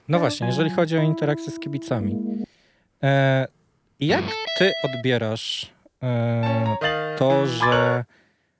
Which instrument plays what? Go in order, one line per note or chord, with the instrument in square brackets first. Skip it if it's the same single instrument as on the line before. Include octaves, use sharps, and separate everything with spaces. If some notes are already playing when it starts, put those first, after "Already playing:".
[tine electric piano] D4 D5
F#3 F4 G#5
E4
[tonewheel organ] G#3 A#3
[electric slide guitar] G2 F3 A3
A4
E5
[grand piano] C#4 A5
C#5 A#5
D#3 D#5 F5 A6 F#7
E3
G#5 B5 C6 D6 G#6 A6
A#4 C#5 C#6 F6 F#6 F#7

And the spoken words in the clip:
No właśnie, jeżeli chodzi o interakcję z kibicami. E, jak ty odbierasz e, to, że